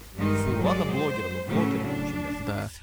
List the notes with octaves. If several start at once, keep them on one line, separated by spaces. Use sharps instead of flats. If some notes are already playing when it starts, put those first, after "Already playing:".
G2 D#3 G#3 D#4
F#3 G#3 G#4 D5
C5
A2 C#3 F#3 A3 C#4
D4